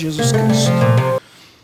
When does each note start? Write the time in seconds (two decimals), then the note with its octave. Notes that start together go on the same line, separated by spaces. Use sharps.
0.19 C3 A#3
0.34 A3
0.49 G3
0.66 F3
0.81 A#2
0.97 C3